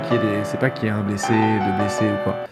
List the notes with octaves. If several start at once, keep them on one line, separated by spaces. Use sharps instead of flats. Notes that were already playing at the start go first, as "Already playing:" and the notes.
Already playing: D2 C#3 E3 E5
D5
C#2 B2 G5
A5
G5
F#5
D5
D5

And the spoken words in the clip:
qu'il y ait des, c'est pas qu'il y ait un blessé, deux blessés ou quoi.